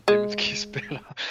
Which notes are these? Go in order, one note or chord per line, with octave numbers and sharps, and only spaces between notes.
G#3